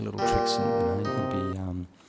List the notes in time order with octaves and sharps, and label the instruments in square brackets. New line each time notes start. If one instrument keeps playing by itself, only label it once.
[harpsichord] A#2 G3
[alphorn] A#3
[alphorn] C3 [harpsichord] D#4